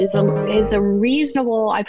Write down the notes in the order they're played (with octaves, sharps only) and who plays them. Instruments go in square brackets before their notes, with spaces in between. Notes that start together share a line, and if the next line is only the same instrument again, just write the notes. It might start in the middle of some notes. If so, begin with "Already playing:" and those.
Already playing: [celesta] D5 D#5
[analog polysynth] D#3 [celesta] C5
[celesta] G#4
[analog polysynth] G3
[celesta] G4
[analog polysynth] G1 [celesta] A#4